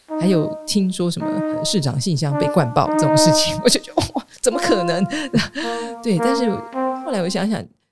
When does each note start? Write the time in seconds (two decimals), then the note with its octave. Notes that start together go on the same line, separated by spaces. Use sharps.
0.10 D#4
1.21 D#4
2.32 D4
2.87 D#4
4.52 F4
5.63 A#3
6.18 A#3
6.74 C4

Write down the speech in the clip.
还有听说什么市长信箱被灌爆这种事情， 我就觉得哇，怎么可能？对，但是后来我想想，